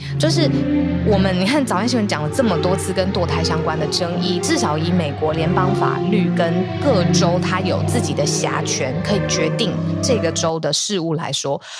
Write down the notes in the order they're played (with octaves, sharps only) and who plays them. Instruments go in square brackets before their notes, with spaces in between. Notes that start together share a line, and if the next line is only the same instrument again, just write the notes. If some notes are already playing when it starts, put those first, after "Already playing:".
Already playing: [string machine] E2 C#3 F#3
C4 D4
E2 C3 F3
C#4 D#4
A2 F#3
F#2 D#3 F#3 G4 A4
F2 C3 F3 G#4 A#4
G#4 A#4
G#2 F3 F#4 G#4
F4 G4
G2 D#3 F#3
F#4 G#4
E2 C#3 F#3 F4 G4
A#2 F3
E4 F#4
G2 D3 F3
G2 D#3 F#3 E4 F#4
F4 G4
G#2 D#3 F#3 F#4 G#4
G4 A4
D#2 D#3 F#3 C5 D5
G2 E3 C#5 D#5
D5 E5